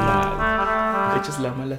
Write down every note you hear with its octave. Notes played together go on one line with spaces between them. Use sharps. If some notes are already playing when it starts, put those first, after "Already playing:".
Already playing: G3
A3
G3
A3
G3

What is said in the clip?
mal. Echas la mala